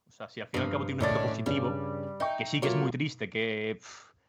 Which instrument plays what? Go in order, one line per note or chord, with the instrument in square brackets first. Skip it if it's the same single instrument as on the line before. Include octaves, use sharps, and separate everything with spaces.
[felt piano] G2 [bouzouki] A#2 F3
[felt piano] A2 D6 A6 [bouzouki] D#3 C#4 D4
[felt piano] G2 C#3 C#5 [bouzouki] G3
[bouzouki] D#4 [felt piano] E5 G5 C#6
[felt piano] F#3 F4 [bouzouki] A3 A#3 C#5